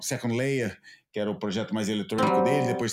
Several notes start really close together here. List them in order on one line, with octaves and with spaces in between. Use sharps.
C4 G3 F#3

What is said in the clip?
Second Layer, que era o projeto mais eletrônico dele, depois